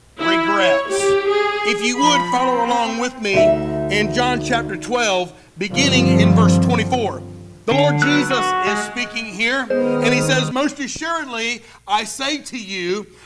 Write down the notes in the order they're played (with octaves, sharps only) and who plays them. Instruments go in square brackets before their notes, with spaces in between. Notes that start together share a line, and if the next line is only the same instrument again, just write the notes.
[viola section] E4
C#5
G4
G#4
F3 B5
C4
[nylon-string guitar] D2 D#4 E5
[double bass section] G2 D3 D#3 F3 G3 C4
[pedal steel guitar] D3
F#3 B3 E6 F#6
F#4
G#3
[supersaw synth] D#3 D#6 F6 [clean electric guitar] G#3 [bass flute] B3 [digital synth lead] C5